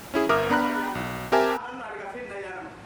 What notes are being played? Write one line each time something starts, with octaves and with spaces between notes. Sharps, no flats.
C#4 E4 G#4
G1 A#4 E5 D6 D#6 F6
B3 D4 A#5 B5 F#6
B1
C4 G4 A#4 E5 G#5 A5